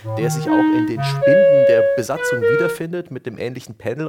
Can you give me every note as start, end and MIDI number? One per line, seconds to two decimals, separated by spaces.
0.03 0.19 45
0.20 0.42 51
0.46 0.85 63
0.96 1.18 49
1.22 1.97 73
2.16 2.34 71
2.42 2.73 70